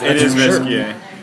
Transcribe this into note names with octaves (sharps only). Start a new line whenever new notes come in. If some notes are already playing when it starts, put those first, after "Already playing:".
C3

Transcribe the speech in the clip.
It that's is for sure.